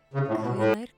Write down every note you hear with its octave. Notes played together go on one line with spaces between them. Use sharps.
C#3
A2
B2
A2